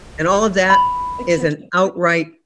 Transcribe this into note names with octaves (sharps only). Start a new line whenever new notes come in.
B5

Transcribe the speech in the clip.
And all of that is an outright